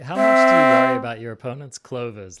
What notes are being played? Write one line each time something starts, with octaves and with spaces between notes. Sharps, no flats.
C4 E5